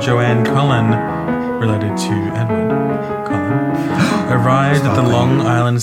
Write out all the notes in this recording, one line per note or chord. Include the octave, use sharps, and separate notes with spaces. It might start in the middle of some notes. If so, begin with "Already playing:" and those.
Already playing: C#3 D4 C#5
F#4
A3
C#3
E2
G#3
E2
B3
B4
E4
F#3
E3
E4
A3
C#3
G#3
G#4
D4
C#3
E3
F#2
G#3
F#2
C#4
G#4
E4
F#3
E3